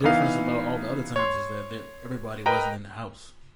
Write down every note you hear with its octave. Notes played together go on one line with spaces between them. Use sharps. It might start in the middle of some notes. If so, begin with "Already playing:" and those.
E3 B3 D#4 F5
C#5 C6
A#4 B4 D#5 G5 A#5